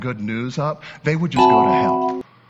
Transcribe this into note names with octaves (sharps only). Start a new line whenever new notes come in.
C4 F#4 E5 F#5 G#5 A5 B5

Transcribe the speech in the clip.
good news up, they would just go to hell.